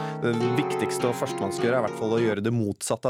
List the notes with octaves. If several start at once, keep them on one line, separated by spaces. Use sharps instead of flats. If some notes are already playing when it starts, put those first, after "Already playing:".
Already playing: D#3 A3 C#4
A4
C#3 F#3 C4 F#4
A4
C#3 F#3 C4 A#4
F4
F3 A#3 C#4 F#4
A#4
F3 A#3 C#4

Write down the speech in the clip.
det viktigste og første man skal gjøre, er i hvert fall å gjøre det motsatte